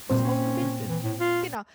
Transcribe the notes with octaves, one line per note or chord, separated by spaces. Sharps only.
A#2 G3 C4 C5
C#4
E3
A2
F4